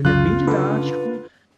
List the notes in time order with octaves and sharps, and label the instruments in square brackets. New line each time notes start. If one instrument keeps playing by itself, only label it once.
[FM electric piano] C#2 F#2 [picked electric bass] C#3 [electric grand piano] F4 F#6
[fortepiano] D3 [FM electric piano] B4